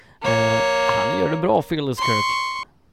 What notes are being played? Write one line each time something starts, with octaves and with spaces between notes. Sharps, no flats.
A#3 C#5
C6 C#6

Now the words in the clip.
eh, han gör det bra Phyllis Kirk.